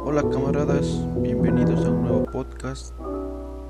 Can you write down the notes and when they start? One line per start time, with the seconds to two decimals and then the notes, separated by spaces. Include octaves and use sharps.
0.23 B2 A4
0.46 E2
0.69 E2 B4
0.92 B3
1.16 B2 B4
1.40 E2
1.48 B4
1.62 E2
1.78 B4
1.86 B3
2.09 B2 C5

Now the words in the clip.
Hola camaradas, bienvenidos a un nuevo podcast.